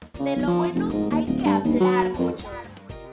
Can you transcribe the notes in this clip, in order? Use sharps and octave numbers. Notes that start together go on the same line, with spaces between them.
C#3
B1
F3
F1
G#2
D#2
D1
G2
D#2
F#3
F2